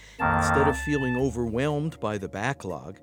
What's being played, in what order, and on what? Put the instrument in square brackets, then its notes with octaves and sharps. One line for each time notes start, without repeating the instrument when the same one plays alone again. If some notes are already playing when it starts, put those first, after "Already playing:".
[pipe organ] F2 D#3 A#3 A5